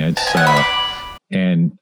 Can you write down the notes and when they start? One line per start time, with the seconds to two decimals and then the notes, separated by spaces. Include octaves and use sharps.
0.17 A5
0.27 G#5
0.37 F#5
0.47 B5
0.57 D5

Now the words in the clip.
it's uh and,